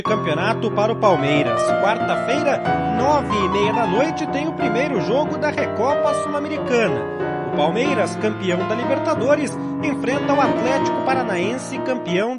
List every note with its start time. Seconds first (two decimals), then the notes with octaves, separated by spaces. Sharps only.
0.05 F2 C3 F3 C#6
0.37 F2 C3 F3
0.71 F2 C3 F3
1.03 F2 C3 F3 C6
1.11 F#5
1.19 E5
1.27 D#5
1.35 A#2 F3 C#5
1.46 D5
1.57 D#5
1.68 A#2 F3 F5
2.00 A#2 F3 F5
2.14 E5
2.28 F5
2.33 A#2 F3
2.65 E2 C#3 E3 F#5
2.97 E2 C#3 E3
3.30 E2 C#3 E3 C6
3.41 C#6
3.52 B5
3.62 E2 C#3 E3 A#5
3.73 A5
3.84 G#5
3.95 F2 D3 F3 F#5
4.27 F2 D3 F3
4.60 F2 D3 F3 F5
4.93 F2 D3 F3
5.25 G2 D#3
5.57 G2 D#3 E5
5.90 G2 D#3 D#5
6.07 D5
6.22 G2 D#3
6.55 F2 D3 F3 C#5
6.66 C#5
6.76 C#5
6.87 F2 D3 F3 G#4
7.20 F2 D3 F3 F#4
7.53 F2 D3 F3
7.85 A2 F3 F4
8.18 A2 F3
8.50 A2 F3 E4
8.60 F4
8.69 E4
8.82 A2 F3 D#4
9.15 F#2 C#3 E3
9.47 F#2 C#3 E3
9.79 F#2 C#3 E3
10.12 F#2 C#3 E3 C#4
10.23 D4
10.34 D4
10.45 A#2 F3 D#4
10.56 E4
10.66 D#4
10.77 A#2 F3 D#4
11.09 A#2 F3
11.43 A#2 F3
11.75 A#2 F3 D#4
12.07 F3 E4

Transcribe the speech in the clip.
campeonato para o Palmeiras. Quarta-feira, nove e meia da noite, tem o primeiro jogo da Recopa Sul-Americana. O Palmeiras, campeão da Libertadores, enfrenta o Atlético Paranaense, campeão